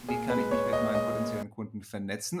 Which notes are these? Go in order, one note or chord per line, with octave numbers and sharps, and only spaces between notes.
A#2 G#4
B4
G#3
C#5
A#2
D#5
G#3 D#5
A#2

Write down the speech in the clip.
Wie kann ich mich mit meinen potenziellen Kunden vernetzen?